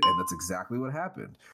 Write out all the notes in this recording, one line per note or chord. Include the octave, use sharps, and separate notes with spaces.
C6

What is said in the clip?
And that's exactly what happened.